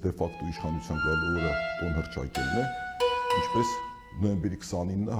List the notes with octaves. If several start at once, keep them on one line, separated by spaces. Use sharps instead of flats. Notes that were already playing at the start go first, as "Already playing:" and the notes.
G#5
A4
F6
E5 F5
F#5
B4
B5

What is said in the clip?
դե ֆակտո իշխանության գալու օրը տոն հրճակելն է, ինչպես նոյեմբերի 29-ը